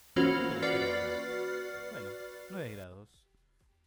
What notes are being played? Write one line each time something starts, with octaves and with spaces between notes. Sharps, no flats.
E3 A#3 C#4 F4 F#4 C5
F#4 B4 D5 F6 A6 C7